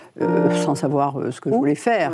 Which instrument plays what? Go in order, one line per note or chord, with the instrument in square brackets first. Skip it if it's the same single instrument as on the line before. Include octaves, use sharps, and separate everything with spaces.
[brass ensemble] F3 D4 A#4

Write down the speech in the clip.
euh, sans savoir euh, ce que je voulais faire.